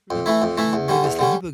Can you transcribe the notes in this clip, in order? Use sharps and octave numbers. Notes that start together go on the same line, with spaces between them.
F2
E3 A3 E4
F2
E3 A3 E4
E2
D3 G3 C#4
E2
D3 G3 C#4